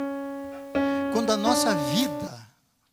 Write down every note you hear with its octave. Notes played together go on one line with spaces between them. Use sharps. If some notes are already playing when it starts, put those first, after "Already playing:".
Already playing: C#4
C#4
D4